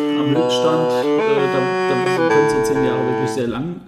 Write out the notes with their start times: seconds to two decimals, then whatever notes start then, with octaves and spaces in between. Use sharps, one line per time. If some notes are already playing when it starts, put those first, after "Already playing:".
Already playing: D3
0.35 B2
1.03 D3
1.20 A3
1.38 F#3
2.06 F#3
2.17 E3
2.29 A2
2.75 A2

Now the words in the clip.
am Höchststand, äh, da, da, können so zehn Jahre wirklich sehr lang